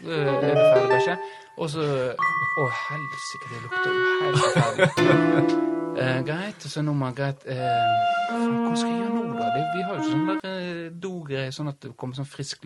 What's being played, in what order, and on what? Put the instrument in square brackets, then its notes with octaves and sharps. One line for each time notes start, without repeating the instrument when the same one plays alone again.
[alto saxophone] G4
C#4
D3
D#5
G4
A5
[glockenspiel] C#6 D6 B6
[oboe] F#4
[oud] E3 D4 F4
[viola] F5
A#3
F5
D#4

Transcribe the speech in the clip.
Er du ferdig, bæsje? Og så Å, helsike, det lukter jo helt forferdelig. Eh, greit, og så nå, greit. Eh, faen, hva skal jeg gjøre nå, da? Det, vi har jo ikke sånn der eh, dogreier sånn at det kommer sånn frisk